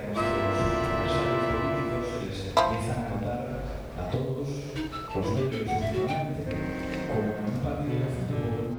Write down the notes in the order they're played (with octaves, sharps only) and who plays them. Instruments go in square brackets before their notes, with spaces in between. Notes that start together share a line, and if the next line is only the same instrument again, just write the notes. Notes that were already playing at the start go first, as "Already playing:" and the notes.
[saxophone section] F2 A#2 E4 F4 D5 E5
[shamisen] F3 E4
[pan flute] D#4
E6
A5
E4
G4
A4
F#5
E5
F#4
G5
[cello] D#3 F#3 [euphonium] C4 [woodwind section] C5
[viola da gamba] B2
D3